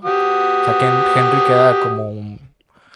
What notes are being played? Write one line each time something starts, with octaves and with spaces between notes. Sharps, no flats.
F#4 G4 D#6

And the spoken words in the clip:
O sea, que en- Henry queda como, un-